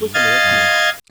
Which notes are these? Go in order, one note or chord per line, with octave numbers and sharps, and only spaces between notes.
D#5 F5 G#6 A6